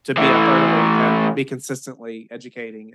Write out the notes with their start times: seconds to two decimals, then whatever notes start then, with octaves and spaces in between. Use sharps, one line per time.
0.17 E3 A3